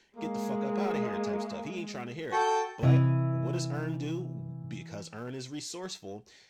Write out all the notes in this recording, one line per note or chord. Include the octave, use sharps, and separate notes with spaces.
G#3 A#3
F#4 A4 G5 A5
C3 E3 E4 D#5